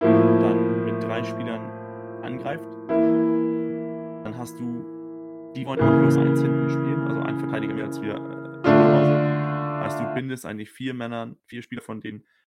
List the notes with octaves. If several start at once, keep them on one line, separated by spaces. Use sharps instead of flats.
A2 F3 A#3 E4
E3 A#3 E4
C#3 E3 A#3
D3 A3 D4 F4